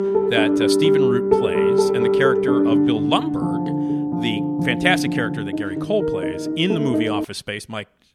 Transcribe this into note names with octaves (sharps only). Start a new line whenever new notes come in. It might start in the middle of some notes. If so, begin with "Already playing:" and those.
Already playing: G3
A4
D4
G3
G3
G3
A4
G3
A4
G3
A4
D4
D3
D3
D3
F3
D3
D3
F3
D3
F3
D3
F3
D3
D#4
D#3
A#4
D#4
D#4
A3
D#4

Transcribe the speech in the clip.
that uh, Stephen Root plays and the character of Bill Lumbergh, the fantastic character that Gary Cole plays in the movie Office Space, Mike